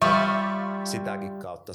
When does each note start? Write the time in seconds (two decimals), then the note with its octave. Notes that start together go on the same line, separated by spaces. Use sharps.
0.01 G3 F4 E5 C#6 D6